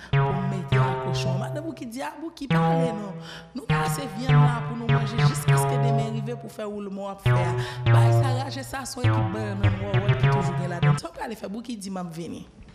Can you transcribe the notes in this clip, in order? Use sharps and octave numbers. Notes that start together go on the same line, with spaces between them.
C#3
C3
E3
D#3
D3
C#3
D3
C#3
B2
A#2
A2
G#2
B2
C3
C#3
D3